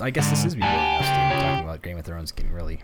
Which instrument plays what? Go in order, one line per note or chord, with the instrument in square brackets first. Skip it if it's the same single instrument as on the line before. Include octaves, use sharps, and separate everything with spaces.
[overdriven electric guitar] G#2 [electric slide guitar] D3
[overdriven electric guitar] G#2 G3 [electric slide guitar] F#5 G#5 A5
[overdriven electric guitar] G4
[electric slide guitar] C#3 G5
C#3 F4 C#5